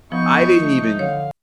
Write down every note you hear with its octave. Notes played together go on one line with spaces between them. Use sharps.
F3 B3 D#4 C#6
A3
D3 C#5 F5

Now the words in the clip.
I didn't even